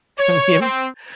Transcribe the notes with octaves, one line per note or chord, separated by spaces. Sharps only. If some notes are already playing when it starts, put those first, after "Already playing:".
C#5
C4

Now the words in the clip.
两年，